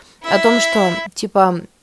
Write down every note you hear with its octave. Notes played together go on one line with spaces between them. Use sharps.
E4 E5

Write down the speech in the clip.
о том, что, типа,